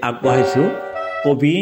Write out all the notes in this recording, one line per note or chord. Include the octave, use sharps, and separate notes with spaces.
G3 A#3 G4 C#5 F#5
E5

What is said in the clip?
আগবঢ়াইছোঁ কবি